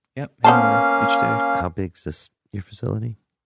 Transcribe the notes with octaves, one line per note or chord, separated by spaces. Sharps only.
A#3 B3 C#4 C5 F5 A5